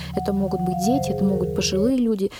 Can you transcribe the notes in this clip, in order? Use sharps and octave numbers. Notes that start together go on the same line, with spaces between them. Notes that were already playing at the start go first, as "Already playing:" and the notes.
Already playing: D#2 C#3 F3
F#5
D#2 D#3 F#3
F#5
F#5
F5
F#2 C#3 F#3 F#5
C5
G#4
G#4
D#2 D#3 F#3 A#4
C#5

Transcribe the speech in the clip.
это могут быть дети, это могут пожилые люди.